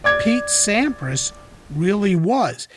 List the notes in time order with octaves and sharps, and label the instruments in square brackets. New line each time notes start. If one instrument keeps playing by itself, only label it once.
[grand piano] D5 D6 G#6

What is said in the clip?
Pete Sampras really was.